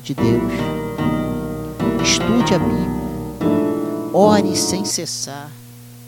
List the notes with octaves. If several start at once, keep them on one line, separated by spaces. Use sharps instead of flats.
B1 A#2 E3 G3 A#3
D#3
B1 A#2 D#3 G3 A#3
B1 A#2 E3 G3 A#3
E3
F3
D#3
B1 A#2 G3 A#3
G#2 E3 F3 A3 D4
G#2 F3 A3 D4